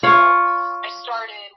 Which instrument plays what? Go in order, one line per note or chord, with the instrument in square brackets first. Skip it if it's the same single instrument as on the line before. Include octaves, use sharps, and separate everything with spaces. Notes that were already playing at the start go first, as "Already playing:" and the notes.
[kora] F4 C#5